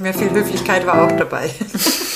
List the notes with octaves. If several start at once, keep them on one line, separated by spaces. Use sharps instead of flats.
E2 C3 F3
A2 E3 G3 E5